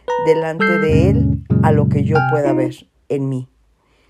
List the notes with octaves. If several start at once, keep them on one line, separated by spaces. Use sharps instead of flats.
B4 A#5
G3 A4 E6 G6 C7
D#2 G#2 B2 D3 G#3 C#4
F#2 A#2 C#3 F#3 G#3
C3 G5 G#5 F6
D#4 F4